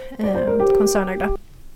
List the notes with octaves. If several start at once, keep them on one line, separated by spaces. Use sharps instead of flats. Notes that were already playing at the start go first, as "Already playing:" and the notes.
Already playing: C5
D5
C5
A#4
G4